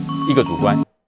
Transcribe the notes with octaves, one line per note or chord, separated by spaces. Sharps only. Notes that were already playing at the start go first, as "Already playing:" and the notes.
Already playing: D#3 F#3 A#3 C#4
C#6
C#6
A#5
D#3 A#3 C#4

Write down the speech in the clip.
一个主官，